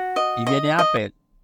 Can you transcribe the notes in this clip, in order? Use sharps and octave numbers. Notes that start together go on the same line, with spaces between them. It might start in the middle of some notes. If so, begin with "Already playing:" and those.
Already playing: F#4
D#5
D#5
D#5